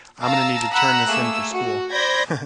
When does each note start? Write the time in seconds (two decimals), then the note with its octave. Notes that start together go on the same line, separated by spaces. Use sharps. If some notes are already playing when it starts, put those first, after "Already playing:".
0.22 F5 A5 A#5 E6
0.72 F#5 A#5 B5 E6 F#6 A#6
1.08 A3 A#3 G#4 E6
1.52 F#4
1.91 C5 D5 B5 G6 G#6 A#6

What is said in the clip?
I'm going to need to turn this in for school.